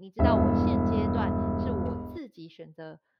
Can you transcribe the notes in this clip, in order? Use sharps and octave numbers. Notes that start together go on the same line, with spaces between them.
E1 G2 E5